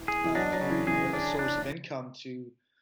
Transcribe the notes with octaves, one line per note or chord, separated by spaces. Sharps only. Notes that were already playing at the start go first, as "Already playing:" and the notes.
Already playing: E3
G#4
E3
F#3 D4
F#3
C#3
E3
E3 G#4
D4
D4